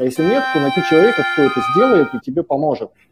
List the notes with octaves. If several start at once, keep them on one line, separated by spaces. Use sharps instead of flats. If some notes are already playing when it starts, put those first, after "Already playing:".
C4 G5
F4
D#6
A#4